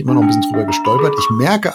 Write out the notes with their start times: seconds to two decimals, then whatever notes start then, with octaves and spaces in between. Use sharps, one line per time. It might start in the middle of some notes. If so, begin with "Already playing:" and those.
0.08 D4
0.22 G5
0.54 E5
0.68 A#5
0.85 B5
0.98 G#4
1.18 C#6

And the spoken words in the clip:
immer noch ein bisschen drüber gestolpert. Ich merke